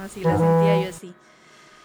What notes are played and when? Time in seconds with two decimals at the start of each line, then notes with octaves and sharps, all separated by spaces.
0.24 E3
0.31 G#2
0.37 E3